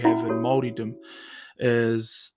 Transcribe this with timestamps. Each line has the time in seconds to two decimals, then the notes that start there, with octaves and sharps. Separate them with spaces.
0.05 C#4 E4 F#4 E5 F#5 B5
0.29 F#4 G4 A4 C#5